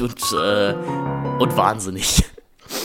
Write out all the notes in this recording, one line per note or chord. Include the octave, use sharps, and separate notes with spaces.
C#6
D#6
B3 F6
F3
C#3 A#5
C#2
B3 B5
F3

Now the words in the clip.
und, äh, und wahnsinnig.